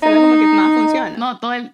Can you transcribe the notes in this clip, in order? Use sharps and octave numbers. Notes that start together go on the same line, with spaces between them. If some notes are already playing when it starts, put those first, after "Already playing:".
D#4